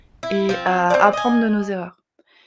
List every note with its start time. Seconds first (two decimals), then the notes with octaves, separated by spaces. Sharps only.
0.23 E4
0.49 F3 C4
0.90 C4 D5
1.13 D#5 G#5